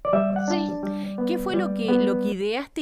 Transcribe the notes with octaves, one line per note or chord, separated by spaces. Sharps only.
D5
G3 E5
F#5
D4
G3
B3
G3
B3